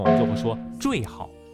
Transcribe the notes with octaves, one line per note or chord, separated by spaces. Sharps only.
E3 A#3 G#4 C5 E5 F#5